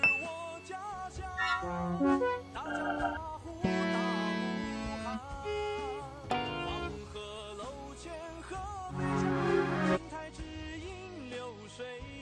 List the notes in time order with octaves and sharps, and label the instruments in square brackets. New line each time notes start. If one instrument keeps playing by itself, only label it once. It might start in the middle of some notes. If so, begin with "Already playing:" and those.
[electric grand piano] E7
[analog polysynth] B5 C#6 E6 F6 A6 A#6
F3
C#4 F#4
B4
[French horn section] F#3 A#3 D4 [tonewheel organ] F5 G5
[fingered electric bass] F#3 [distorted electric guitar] A3 [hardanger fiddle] E4
[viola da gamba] G#4
[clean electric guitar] D3 A#4 [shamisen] B3 [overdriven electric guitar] F4
[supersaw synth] C#3 F#3 C#4
F4 G4 G#5
F#3 D#4 C#5 D#5